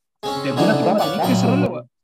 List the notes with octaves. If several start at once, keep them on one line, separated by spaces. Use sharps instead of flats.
G#3 C4 C#4
D3 E3 G#3 B3 D4 D#4
B4 C#5 D5 F5 F#5
F#2 A#2 G5 G#5 B5 D#6